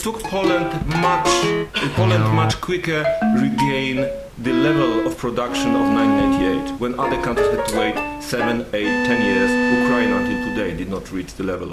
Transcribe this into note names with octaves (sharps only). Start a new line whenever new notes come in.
G#5
E4 G4
E2 G#5
E2 G4 A5
B3 C#4 F4 C#5
E3 G#3
A2
E5
A3
A#5
C#5
E4
C#4
C#4 F4 A#4
G#4 A4 D5 D#5
A#4 C#5
B4 C5 D5 F#5
D4 D5 A5
D4 E4 C#5 G#5
B3 A5